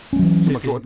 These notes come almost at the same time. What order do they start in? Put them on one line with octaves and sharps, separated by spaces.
C#4 A3 F#3 E3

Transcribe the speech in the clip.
som har gjort det.